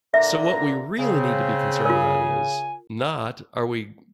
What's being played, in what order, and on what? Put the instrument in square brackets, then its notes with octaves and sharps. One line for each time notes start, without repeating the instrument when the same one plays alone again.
[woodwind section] A#2 D3 A#5 [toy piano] E5
[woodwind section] C#3 [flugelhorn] C4
[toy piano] F4 A#4 [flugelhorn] G#5